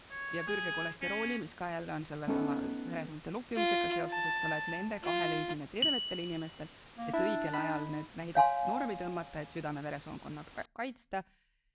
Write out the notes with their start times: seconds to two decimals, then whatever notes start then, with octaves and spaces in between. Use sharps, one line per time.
0.11 C#5
0.48 G#4
1.02 C#4
2.27 A3 B3 C#4 D#4 A4 B4
3.55 F4
4.11 A5
5.03 F4
5.82 F#7
6.97 A#3
7.14 D4 E4 E5
7.54 D#4 B5
8.35 C#5 F5 G#5 C6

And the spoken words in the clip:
ja kõrge kolesterooli, mis ka jälle on sellesama veresoonte luppimisega seoses, eks ole, et nende kahe leidmine tervetel inimestel, et õigel ajal need näidud normi tõmmata, et südame-veresoonkonna kaitsta.